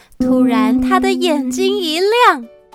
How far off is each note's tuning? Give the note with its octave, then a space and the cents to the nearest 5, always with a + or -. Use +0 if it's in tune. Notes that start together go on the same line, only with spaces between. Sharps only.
C4 -45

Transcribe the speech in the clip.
突然他的眼睛一亮。